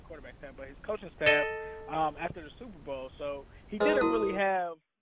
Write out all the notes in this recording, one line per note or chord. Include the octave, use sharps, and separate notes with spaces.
A4 D#5
G#3 B4 C5 D#5
E4 F#4 A#4 D#6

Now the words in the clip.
quarterback staff but his coaching staff um after the Super Bowl. So he didn't really have